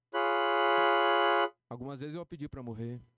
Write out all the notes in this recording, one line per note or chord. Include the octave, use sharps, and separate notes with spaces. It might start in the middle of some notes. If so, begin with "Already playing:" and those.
F4 G#4 C#5 B5 F#6